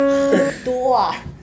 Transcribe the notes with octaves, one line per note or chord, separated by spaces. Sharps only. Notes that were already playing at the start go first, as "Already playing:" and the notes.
Already playing: C#4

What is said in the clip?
很多啊，